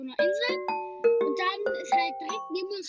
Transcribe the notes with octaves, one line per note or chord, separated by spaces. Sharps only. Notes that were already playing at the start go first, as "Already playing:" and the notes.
D5
F#4
A5
A#4
G4
C5
G5
C#6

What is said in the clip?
einer Insel. Und dann ist halt direkt neben uns